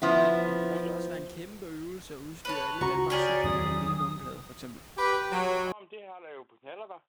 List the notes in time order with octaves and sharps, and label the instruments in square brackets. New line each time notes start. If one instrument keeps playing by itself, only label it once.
[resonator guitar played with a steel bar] F3 B3 E4
[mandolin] B4 C#5 A5
[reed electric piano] C#2 F#4 A#5 [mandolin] C#6
[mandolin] G4 G#4 A#4 [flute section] C#5 D5
[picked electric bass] E2 D#3 F#3 [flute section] D#6
[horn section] G4 B4
F#3